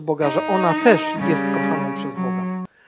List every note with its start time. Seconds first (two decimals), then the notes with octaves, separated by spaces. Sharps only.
0.22 D#4
1.18 C#3 G3
2.14 F#3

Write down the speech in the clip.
Boga, że ona też jest kochaną przez Boga.